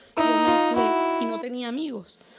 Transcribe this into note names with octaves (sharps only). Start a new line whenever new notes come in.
D#4 E4
F4
E4 F#4